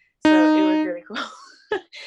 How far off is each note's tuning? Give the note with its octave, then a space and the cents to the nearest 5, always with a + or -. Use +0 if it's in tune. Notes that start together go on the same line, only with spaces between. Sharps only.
D#4 -10